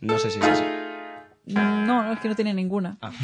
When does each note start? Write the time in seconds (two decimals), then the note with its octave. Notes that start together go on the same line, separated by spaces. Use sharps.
0.09 A4
0.41 A3 D#4 F4 G#4
1.56 F#2